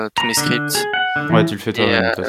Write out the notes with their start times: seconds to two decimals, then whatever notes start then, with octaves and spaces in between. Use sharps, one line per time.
0.18 A#5
0.37 D3
0.75 G#4
0.93 F#5
1.16 D3
1.29 E3